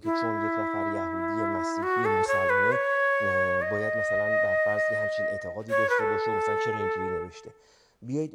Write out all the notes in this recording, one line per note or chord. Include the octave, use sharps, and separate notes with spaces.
E4
F#4
A4
C#5
B4
C#5
D#5
C#5
B4
A4